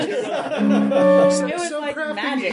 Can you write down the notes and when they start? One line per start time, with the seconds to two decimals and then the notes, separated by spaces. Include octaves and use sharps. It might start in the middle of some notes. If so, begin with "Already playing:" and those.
0.58 G#3 C#4
0.92 F#3 D4 C#5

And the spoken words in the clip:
So, It was so like crafting magic.